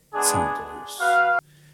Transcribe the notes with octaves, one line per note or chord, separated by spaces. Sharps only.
G#3 B3 D4 G#4
F#4 B4 F5